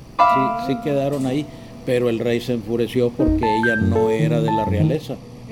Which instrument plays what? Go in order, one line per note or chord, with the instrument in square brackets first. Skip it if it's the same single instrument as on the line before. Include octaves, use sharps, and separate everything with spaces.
[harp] E5 F5 B5 D6
[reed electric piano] D#4
A5
G6
F#2
A4
D#3
A5
F#2
D#3